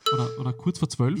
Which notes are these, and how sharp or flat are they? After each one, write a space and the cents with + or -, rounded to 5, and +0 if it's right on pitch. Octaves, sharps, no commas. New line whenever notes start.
A4 +0 E6 +0